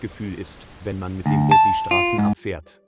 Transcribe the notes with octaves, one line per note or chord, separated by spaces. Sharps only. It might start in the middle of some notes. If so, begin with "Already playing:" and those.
D2
A5
F4
G#2